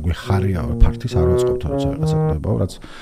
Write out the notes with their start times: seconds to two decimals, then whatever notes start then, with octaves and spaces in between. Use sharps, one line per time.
0.24 B2
0.53 A#2
1.11 B2
1.68 C#3
1.97 D#3